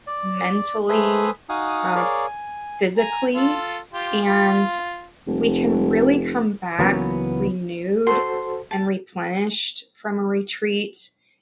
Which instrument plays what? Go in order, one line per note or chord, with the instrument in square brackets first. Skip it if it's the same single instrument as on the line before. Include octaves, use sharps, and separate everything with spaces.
[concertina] D5
A3 B4 C5 E5 G#5 D#6
D#4 F#4 F5 F#5 G#5 D#6
G#4 A#4 C#5 D5 F5
G#5
[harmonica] G#5 A#5
F4 A4
F4 G4
F4
[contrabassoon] F1
[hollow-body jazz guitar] C#2 E3 F#3 A#3 B3 C#4
[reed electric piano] F#4 A4 C5 [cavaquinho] C6
[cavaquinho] A5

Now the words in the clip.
mentally, uh, physically. And we can really come back renewed and replenished from a retreat